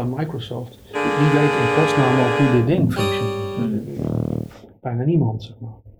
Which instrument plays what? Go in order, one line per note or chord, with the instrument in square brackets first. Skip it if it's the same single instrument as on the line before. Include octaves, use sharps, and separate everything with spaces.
[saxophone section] D3 A#3 D4 G#4
[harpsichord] G3 C#5 D5 D#6
[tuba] D#1